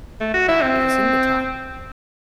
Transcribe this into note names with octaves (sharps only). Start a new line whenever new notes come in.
A3
F#4
E4
C4